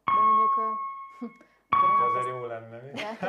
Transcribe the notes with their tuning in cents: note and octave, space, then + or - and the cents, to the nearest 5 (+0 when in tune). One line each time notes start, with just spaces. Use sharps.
C#6 -25
C#6 +15